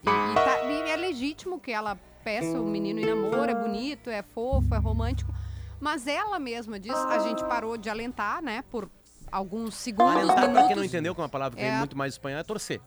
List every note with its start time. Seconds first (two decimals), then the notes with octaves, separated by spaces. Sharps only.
0.07 G#2 G#4 B5 D6 C#7
0.36 A#4 D#5 E5 F#5 C#6
2.41 E3
3.03 A4
3.32 A#3
4.52 C#2 G2 B3
6.89 C4 D#4
7.11 D#4 E4 C5
10.00 F4
10.15 E3
10.29 F#4
10.43 C#5
10.57 F#5